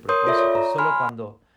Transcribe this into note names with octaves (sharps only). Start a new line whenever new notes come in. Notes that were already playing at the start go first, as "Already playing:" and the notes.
A#4 C#5 C6 D#6 G6
F4 A4 D5 E5
C#5
A#5
G#5 B5 C6 F6